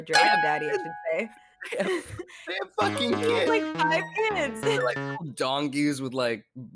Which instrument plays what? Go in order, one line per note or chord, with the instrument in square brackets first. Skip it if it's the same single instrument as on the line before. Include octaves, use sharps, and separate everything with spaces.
[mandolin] F#5 G#5
[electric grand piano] G#2
C#5
G#2
D#4
E3
A#6
A5
D#2
A3
C#3
A6
C#3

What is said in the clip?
dragon daddy, I should say. They have, they have fucking kids. like five kids. They're like little donkeys with like